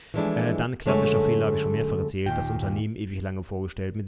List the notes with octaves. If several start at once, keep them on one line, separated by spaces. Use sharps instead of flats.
E3 F3 G#3 A3 D4 E4
F#2 D3 G#3 A3 C#5
D#2 A#2 G5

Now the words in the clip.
Äh, dann klassischer Fehler, habe ich schon mehrfach erzählt, das Unternehmen ewig lange vorgestellt mit